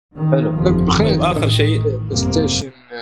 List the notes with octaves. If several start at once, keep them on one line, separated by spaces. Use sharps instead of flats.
D#3
G1 F2 C3 F3
D#3
A1 A2 D#3
G1 F2 C3 A#3